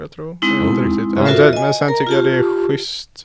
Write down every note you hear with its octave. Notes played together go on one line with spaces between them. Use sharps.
G#3 C4 D#4 E4
F4 F#4 A4 A#4 C5 E5
D#5 G#5
A#4 A#5
F4 G4 A5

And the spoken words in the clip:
jag tro. Jag vet Oh, inte riktigt. ja. Eventuellt, men sen tycker jag det är schysst.